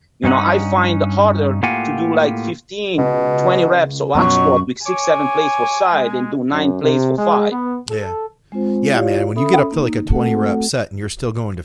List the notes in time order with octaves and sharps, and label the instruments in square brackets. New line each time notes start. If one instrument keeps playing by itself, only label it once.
[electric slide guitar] G2 C#4 D#4 F#5
A2 A#3 F4 G4 F#5 G#5
[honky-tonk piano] C#2 [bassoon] B2
[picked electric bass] F#2 [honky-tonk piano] B2 F3 [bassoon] F#3 [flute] C#6
[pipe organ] C#5 D6 [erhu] G#5
[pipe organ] G#3
[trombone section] F#2
C3
G#3
B3
A4
[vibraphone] G#3 C4 F4 C5
E4 F4 G4 C#5 D5 F5
C#4 A4 E5 B5 D#6
A#3 D#4
A3 C4 F#4 A4 F#5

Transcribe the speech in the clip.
You know, I find harder to do like 15, 20 reps of hack squat with six, seven plates for side and do nine plates for five. Yeah. Yeah, man. When you get up to like a 20 rep set and you're still going to